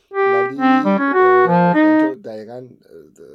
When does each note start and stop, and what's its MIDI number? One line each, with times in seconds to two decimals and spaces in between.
0.14 0.46 67
0.59 0.78 60
0.85 0.95 55
0.98 1.12 61
1.13 1.45 66
1.47 1.70 53
1.74 2.05 63